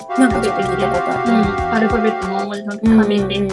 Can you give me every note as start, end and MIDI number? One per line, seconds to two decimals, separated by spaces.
0.09 2.43 66
0.09 2.43 67
0.09 2.43 77